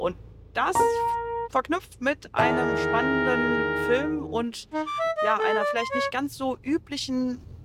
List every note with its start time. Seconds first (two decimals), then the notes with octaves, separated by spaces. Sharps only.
0.75 A#4 A#5
2.38 E2 D#3 G#4 A#4 D5 E5 A5
4.74 D#4
4.86 D6
4.99 E5
5.17 D#5
5.39 A4
5.60 D5
5.77 C6
5.91 C#5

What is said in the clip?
Und das verknüpft mit einem spannenden Film und ja, einer vielleicht nicht ganz so üblichen